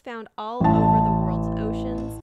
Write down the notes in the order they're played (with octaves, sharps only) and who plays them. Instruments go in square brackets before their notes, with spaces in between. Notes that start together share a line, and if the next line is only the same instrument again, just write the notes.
[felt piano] A1 A5